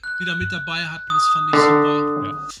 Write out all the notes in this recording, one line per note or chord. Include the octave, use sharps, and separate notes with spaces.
F#6
D#6
D3